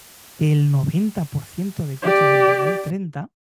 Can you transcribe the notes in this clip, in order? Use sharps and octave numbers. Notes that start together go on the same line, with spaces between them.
G4 D5